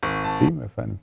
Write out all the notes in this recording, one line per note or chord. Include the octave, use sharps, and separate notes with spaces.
G#1 C#6
A5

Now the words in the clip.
Değil mi efendim?